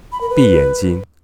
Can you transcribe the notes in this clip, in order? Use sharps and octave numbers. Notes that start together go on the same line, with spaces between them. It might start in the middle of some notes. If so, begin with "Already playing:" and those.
B5
A#4
B4